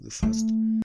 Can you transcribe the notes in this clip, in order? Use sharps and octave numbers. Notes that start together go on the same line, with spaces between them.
A3